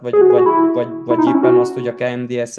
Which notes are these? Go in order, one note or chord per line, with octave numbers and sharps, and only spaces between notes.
G#4
F#4
G#4
F#4
E4
E4
D#4
C#4
E4
F#4